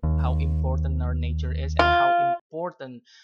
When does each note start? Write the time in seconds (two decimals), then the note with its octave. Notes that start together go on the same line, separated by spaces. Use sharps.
0.03 D#2
1.79 F4